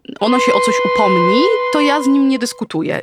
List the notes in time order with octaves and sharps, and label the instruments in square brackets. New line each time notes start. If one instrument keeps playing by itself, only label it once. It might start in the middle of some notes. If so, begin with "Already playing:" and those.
[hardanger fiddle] B4 C6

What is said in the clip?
ono się o coś upomni, to ja z nim nie dyskutuję.